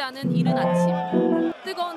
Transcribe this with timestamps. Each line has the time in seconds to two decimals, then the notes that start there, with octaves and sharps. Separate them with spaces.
0.23 C#3 E3 F3 G#3 A#3 B3
0.46 C5 E5 G5
0.64 F3 C5 D#5 A5
0.89 F#5 A5
1.12 F#3 A#3 B3 E4 F#4 B4
1.32 E4